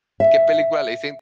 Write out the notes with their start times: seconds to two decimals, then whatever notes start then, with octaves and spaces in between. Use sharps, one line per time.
0.20 E5